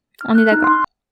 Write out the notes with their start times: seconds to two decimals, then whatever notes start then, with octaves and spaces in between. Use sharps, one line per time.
0.21 F6
0.35 F#6
0.52 D#4
0.64 C6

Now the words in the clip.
On est d'accord.